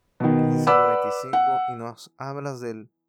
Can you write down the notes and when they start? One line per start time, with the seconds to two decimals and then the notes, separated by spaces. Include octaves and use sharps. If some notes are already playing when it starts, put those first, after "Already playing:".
0.20 B2 D#3
0.67 B4 D5 F#5 B5 D6 E6
1.33 F#5